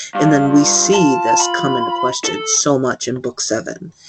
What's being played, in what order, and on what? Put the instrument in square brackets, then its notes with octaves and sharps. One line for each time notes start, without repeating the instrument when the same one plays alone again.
[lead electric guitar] G2 [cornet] F5
[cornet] F4
[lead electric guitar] A5
B5
A4